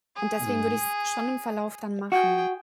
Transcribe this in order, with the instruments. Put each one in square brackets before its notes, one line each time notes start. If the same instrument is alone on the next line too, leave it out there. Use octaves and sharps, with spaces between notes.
[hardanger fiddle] G#4
[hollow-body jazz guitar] F#4 [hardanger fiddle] G#4 G5